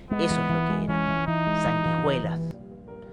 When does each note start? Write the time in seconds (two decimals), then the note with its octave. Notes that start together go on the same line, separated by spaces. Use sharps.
0.11 G#3 B3
0.30 E3
0.50 E3
0.69 G#3
0.88 E3 C#4
1.08 E3
1.27 E3 D#4
1.47 G#3
1.66 E3
1.86 E3
2.05 E3
2.24 E3